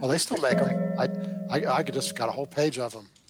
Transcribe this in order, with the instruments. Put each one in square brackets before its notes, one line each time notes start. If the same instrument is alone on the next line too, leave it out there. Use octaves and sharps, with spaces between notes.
[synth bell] F3 G3 G#4 C#5 D#5